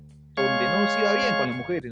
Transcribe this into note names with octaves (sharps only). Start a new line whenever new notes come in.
G#3 C#5 F5 C#6